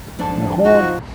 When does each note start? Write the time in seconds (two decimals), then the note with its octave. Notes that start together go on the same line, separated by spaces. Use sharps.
0.19 F2 G#2 D3 D4 A5
0.65 F3 D#4 F#4